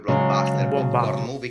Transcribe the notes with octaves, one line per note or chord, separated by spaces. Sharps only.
C#3 F#3 G#3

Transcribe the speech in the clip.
blockbuster, un popcorn movie